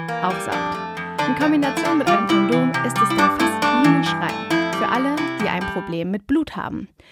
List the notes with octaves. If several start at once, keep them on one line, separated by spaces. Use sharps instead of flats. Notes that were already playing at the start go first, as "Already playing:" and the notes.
Already playing: E3
A#3
G3
F2 D4
A3
F2
D3 D4
F2 C4
A3 D4
E4
C3 D4
G3 F4
C3 E4
E3
C3
G3
E4
G2 D4
A3 E4
G2 D4
E3
G2
A3
F2 E4
G3
F2
C3 E4
F2
G3